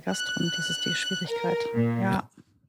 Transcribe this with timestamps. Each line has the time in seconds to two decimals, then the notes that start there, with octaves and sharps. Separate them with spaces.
0.13 F#6
1.30 A#4
1.74 A#2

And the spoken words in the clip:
Gasthund. Das ist die Schwierigkeit. Ja. Ja.